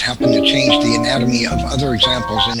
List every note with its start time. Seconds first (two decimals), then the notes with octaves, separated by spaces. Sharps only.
0.20 C#4 E4 G4 G#4 D5 D#5
0.67 D4 D5 E5 F#5 C6
1.17 A#3 B3
1.51 C2 E3 F5
2.03 C5 A#5 C#6 G6
2.36 G5 A#5 C6 C#6 F#6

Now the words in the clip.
happened to change the anatomy of other examples in